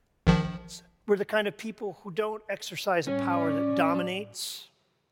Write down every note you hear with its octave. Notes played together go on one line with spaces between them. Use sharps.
A#1 D#3 F3
A2 G3 C#4 C#5
D5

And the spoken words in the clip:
We're the kind of people who don't exercise a power that dominates